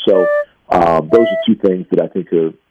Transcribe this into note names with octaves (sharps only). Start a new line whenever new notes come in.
D5
E5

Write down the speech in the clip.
So um, those are two things that I think are